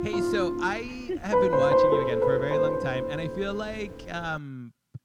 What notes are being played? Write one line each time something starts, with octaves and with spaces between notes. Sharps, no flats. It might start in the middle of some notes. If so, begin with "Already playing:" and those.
Already playing: F4
F4
B4
C5
C5
A4
B4
C5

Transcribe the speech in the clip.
Hey, so I have been watching you again for a very long time, and I feel like um,